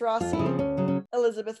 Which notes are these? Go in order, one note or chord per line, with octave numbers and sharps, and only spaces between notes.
F2 F4
E4
C#3 F3
C4
D2 C#4
C#3 F#3
C#4